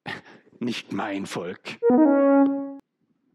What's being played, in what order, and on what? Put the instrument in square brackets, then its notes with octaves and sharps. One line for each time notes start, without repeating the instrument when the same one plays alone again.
[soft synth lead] A#4
B3
D#4
C#4